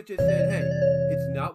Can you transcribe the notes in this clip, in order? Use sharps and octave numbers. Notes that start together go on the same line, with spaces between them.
F2 C3 E3 G3 C#5
D5
C#5
D5
C#5
D5
C#5